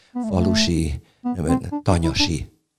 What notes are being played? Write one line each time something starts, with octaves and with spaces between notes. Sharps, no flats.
B3
A3
G3
A3
B3
C4
D4
D4
E4
D4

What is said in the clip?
falusi, nem, tanyasi,